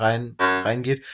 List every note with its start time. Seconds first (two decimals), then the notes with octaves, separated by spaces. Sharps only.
0.40 F#2